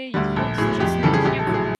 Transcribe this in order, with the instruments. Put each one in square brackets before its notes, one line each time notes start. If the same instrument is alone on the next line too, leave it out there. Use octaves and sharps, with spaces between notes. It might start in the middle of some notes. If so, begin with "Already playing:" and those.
[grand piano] D2 D3 G3
A#1 A4
A2 F#3 G#4
F2 G4
C#3 E3 G3 A4
G#4
A#1 G4
A4
A2 F#3
G#4